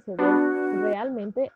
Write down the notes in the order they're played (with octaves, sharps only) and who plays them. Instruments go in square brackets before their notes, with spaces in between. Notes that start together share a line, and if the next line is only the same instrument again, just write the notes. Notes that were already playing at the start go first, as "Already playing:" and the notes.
[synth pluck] B3 D4 [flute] F#4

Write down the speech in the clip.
se ven realmente